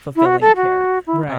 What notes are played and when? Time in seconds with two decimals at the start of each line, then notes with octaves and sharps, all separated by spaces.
0.16 E4
0.25 F#4
0.41 A4
0.56 F#4
1.07 E4